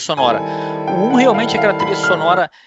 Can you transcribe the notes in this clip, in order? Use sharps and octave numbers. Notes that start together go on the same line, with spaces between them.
D#3 G3 C4 E4 A4 G#5
G5
F#5
F5
F5
B5
F6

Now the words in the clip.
sonora. O 1 realmente é aquela trilha sonora,